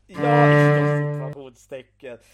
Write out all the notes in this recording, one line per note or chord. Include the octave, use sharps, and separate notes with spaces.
D3